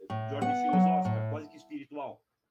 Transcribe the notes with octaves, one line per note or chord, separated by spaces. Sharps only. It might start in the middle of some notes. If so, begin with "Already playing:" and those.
A2
B3 F#5
F#3
A2